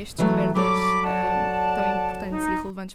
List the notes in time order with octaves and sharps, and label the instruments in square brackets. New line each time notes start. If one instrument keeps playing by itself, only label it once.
[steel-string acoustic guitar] E3 F#3 A3
[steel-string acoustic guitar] F#3 A4 C#5 [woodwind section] G3 B5 D6
[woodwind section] D5 F#5 A5
D#4